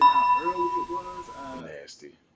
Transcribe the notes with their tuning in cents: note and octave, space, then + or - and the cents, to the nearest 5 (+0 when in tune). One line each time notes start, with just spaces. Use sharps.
B5 +0